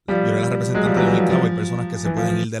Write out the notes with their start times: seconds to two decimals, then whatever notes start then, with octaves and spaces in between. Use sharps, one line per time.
0.08 F3 G3
0.74 F#3 G#3
0.85 F3 G3
0.96 E3 F#3
1.07 E3 F#3
1.18 F3
1.30 F3
2.05 E3
2.16 F3
2.28 F3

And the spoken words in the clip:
Yo que la representante dio en el clavo, hay personas que se pueden ir de